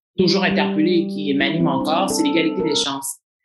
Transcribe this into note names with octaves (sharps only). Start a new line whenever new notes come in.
G3
G3
E4
C4
D4
A4
A#4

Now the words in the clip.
toujours interpellée et qui m'anime encore, c'est l'égalité des chances.